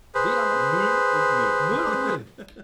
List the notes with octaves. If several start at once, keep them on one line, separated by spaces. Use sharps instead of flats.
G#4 B4 C5